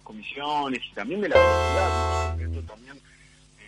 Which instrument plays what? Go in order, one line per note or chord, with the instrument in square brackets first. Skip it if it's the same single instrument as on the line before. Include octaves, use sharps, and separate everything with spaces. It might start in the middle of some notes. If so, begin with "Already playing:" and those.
[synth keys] E2 [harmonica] F#4 A4 E5 [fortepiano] C5